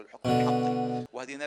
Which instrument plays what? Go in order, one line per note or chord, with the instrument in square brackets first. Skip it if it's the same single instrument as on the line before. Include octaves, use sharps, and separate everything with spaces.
[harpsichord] B2 D3